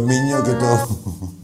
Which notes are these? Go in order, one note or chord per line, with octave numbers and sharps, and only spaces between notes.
A5
D4
A#3
C#4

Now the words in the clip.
Μίνιο και το